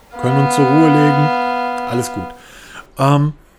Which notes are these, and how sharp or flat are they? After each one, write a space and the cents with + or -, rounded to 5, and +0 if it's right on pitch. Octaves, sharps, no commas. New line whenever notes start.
B3 +0 F5 +0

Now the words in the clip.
können uns zur Ruhe legen. Alles gut. Ähm,